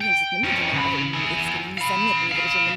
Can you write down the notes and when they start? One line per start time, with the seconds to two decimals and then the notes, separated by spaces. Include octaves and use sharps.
0.01 G5
0.44 F2 C#4
0.74 C#3 B5
1.14 E4 G#4
1.78 F5 B5
2.31 F5 B5